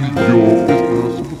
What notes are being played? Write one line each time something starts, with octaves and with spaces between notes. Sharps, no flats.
F3 C4 F4 A#4
F3 C4 F4 A#4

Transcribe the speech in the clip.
y yo. Es más, somos